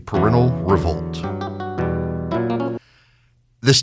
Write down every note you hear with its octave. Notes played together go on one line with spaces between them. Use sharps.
E2 C#3 E3 F#4
E2 D3 F#3
G2 F#3 G4
G4
F#4
E2 B2 G3
A#2 F#3 E4
A#3
C#4